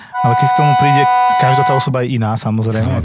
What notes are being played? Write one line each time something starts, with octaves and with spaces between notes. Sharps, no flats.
F#5 B5